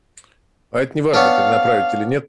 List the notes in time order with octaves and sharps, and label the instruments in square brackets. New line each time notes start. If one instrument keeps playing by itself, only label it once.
[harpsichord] B3 C#4 D4 [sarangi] F5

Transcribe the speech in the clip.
А это не важно, перенаправить или нет.